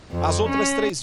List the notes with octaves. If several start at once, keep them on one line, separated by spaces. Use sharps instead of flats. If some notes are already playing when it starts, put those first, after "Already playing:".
F2
C#4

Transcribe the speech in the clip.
As outras três